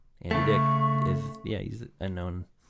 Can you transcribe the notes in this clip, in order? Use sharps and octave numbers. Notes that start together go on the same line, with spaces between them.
C#3 A3 C#6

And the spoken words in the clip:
Andy Dick is yeah, he's a known